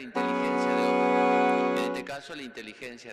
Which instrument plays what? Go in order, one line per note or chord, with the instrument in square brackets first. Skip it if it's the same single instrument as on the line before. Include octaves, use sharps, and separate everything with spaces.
[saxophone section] F#3 B3 C#4 F#4 G#4 B4